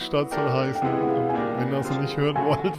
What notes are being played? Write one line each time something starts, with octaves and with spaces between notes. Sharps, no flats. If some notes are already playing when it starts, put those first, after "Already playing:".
Already playing: F#3 B3 E4
A3 D4 G4 A#4
G5
C3 E3 G#3 B3 E4 F#5
F#5
F5
G#5
A#2 G3 A#3 D4 G4 G5
D3 G3 C4 F4 G#4
D3 F#3 A3 C#4 F#4 G#5